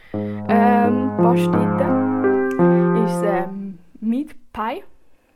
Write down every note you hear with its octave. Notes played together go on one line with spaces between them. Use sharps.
G#2
G#3
G#2
F3
G#2
C4
G4
F3